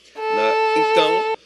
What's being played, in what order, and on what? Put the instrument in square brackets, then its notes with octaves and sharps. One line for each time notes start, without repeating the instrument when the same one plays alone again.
[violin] A4